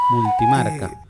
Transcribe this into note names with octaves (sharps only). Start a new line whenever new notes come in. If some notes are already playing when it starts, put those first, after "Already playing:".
Already playing: B5
F#5
G#5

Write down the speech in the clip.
Multimarca, Eh,